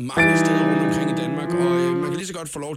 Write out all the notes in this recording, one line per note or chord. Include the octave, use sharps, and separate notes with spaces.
E3 G3 D#4 A6 D7
F3